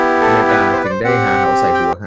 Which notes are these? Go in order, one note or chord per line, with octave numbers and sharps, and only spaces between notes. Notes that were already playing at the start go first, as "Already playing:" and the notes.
Already playing: B3 E4 G4
A4
B4
C5
B4
D5
C5
C4 G4 F#5
G5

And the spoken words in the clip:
อเมริกาถึงได้หาเหาใส่หัว